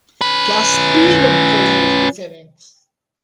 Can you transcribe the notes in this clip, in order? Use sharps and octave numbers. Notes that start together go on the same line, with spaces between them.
C#4 B4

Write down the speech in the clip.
que aspiram coisas diferentes.